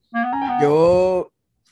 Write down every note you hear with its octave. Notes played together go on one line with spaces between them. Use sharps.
A#3
B3
C#4 A#5
G5
B3 F#5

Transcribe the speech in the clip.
Yo,